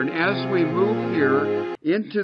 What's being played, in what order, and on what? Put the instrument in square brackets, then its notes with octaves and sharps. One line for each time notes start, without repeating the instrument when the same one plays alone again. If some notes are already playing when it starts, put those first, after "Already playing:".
Already playing: [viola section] F3 C4 F4 G#4
[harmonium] C3
A#2
G#2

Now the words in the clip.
And as we move here into